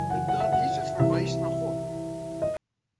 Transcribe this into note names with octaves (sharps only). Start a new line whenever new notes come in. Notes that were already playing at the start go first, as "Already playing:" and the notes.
Already playing: F#1 F#2 C#3 E3 D#5 G#5
F#5
F#5
E5
F#5
C2 C3 E3 E5
D#5